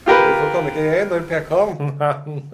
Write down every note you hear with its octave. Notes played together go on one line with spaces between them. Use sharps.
F4 G4 A#4 B4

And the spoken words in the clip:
hvorfor kan ikke jeg når pekan?